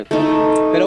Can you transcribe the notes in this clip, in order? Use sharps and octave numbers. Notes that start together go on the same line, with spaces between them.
A3 D#4